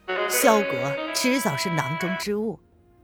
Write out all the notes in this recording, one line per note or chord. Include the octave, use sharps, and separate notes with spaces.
F#3
G#3
B3
C#4
D#4
E4
F#4
E4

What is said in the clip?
萧国迟早是囊中之物。